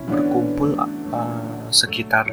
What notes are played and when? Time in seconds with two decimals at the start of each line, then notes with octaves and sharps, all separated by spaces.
0.07 D3 E3 B3 C#4 D4